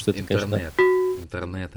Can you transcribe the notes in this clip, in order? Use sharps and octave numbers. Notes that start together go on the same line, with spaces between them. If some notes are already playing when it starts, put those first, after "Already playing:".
F#4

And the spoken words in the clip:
что это, Интернет. конечно... Интернет,